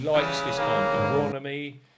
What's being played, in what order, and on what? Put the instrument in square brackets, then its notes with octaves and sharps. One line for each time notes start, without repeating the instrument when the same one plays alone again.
[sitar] C#3 E3 G3
[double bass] D#3 [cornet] A#3
[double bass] G#2 D3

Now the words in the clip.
likes this kind of agronomy.